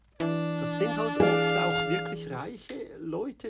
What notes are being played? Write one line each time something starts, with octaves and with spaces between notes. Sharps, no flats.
E3 D4
E3 G#4 D5 F5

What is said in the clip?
das sind halt oft auch wirklich reiche Leute.